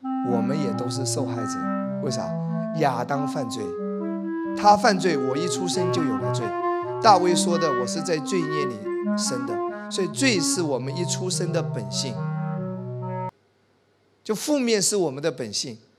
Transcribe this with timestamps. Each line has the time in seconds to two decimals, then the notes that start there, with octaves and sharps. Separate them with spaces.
0.03 C4
0.26 G3
0.47 C4
0.70 A#2
0.92 A#2
1.13 C4
1.35 C4
1.57 G3
1.78 C3
2.01 A3
2.23 E3
2.45 A3
2.67 E3
2.89 C4
3.11 C4
3.33 C4
3.55 G#4
3.77 G3
3.99 E4
4.21 E4
4.43 G3
4.64 G3
4.87 C4
5.08 G#4
5.30 B2
5.51 C4
5.73 B2
5.96 C4
6.19 B2
6.40 F4
6.61 F4
6.83 B2
7.05 D#4
7.27 G3
7.49 F#4
7.72 G3
7.94 C4
8.15 C4
8.37 F#4
8.59 G3
8.82 F4
9.03 G#3
9.25 C#4
9.48 F4
9.69 G#3
9.91 G#3
10.12 B2
10.34 C#4
10.56 C3
10.78 C3
11.01 F#3
11.23 D#3
11.45 C3
11.67 C3
11.88 F#3
12.11 D#3
12.33 F#3
12.54 B2
12.77 B2
12.98 F#3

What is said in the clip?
我们也都是受害者。为啥？亚当犯罪，他犯罪，我一出生就有了罪。大卫说的：“我是在罪孽里生的。”所以罪是我们一出生的本性。就负面是我们的本性，